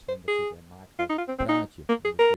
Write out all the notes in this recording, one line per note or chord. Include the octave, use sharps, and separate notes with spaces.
C5
G#4
F4
D#4
F4
C4
C4
D#4
A#3
G#4
A#4